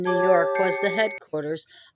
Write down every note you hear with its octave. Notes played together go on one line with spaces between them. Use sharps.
G4 C#5 A5 D6 G#6
G6 C7 C#7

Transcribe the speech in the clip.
New York was the headquarters